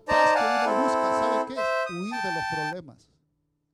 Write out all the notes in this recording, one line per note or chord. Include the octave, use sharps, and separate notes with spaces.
D#4 C5 D5 A5 A#5
D5 F5 F#5 G#5 A5
C4 E4 A4
C5 E5
D#6
G5 A5